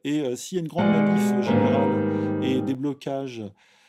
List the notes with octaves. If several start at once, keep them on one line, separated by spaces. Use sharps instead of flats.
B2 G3 G#3 D5 F#5
G#2 D#3 G3 A#3 B3